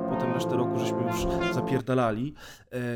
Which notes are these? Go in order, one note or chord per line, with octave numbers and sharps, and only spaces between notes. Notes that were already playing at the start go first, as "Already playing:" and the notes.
Already playing: A1 A2 F3
D#4
F4
F4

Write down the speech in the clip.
Potem resztę roku żeśmy już zapierdalali e,